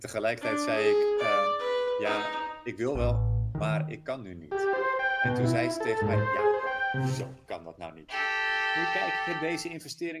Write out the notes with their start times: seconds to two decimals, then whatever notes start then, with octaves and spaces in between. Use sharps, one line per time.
0.41 D4
0.71 G#4
1.18 D5
1.59 B4
2.05 D#4
2.95 A1
3.55 D#3
4.51 G4
4.73 C5
4.99 G5
5.25 B2
5.44 E4
5.80 A4
6.02 G#2
6.13 C5
6.38 G#4
6.54 C5
6.67 G5
6.94 C3
8.09 G4 A4